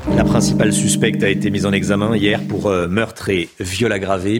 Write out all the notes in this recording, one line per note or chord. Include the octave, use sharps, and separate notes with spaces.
D3 G3 A3 D4 D#4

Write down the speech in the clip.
La principale suspecte a été mise en examen hier pour euh, meurtre et viol aggravé,